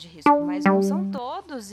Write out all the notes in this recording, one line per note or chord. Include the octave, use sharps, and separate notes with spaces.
D4
G3